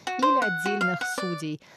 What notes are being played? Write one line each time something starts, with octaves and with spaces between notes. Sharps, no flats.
F#4
C5
F#5
F#4
F5
F#5
D5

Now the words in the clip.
или отдельных судей.